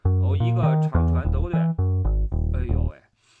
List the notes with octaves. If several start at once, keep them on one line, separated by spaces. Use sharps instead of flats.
F#2
A#2
D#3
E2
D#1
E3
F#2
G#1
D#1
D#1